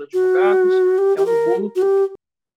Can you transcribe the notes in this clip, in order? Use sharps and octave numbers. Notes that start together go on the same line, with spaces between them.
F#4
G4
G4
A#4
F#4
G4